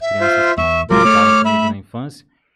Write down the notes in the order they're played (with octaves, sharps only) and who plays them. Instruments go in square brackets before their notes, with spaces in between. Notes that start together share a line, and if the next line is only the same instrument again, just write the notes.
[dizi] E5
[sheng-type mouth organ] F4 C5
[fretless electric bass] E2 [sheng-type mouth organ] E5 [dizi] C#6
[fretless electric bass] C2 F#3 G#3 [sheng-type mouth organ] F4 A#4 [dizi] D6
[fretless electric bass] A3 [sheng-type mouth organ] C#5 F6
[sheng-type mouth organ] E5 [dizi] B5